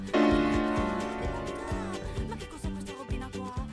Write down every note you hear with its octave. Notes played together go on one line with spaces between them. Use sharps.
A3 C#4 D4 F4 F#4 D#5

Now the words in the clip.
Ma che bontà, ma che bontà. Ma che cos'è questa robina qua?